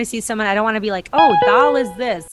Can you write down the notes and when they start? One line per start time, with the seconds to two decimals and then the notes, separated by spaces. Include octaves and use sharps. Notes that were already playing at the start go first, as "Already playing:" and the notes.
1.18 G#5
1.30 G#5
1.42 B4